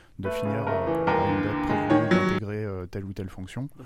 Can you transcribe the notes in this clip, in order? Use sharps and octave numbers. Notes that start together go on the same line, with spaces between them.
A3 B4
C#3
A3 A#4
E3
D#2 A#4
D3
D3
G#3
D#3 C#5
F#3